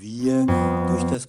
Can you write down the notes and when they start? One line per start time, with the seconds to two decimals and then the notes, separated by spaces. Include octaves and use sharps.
0.21 C4
0.48 F2 B3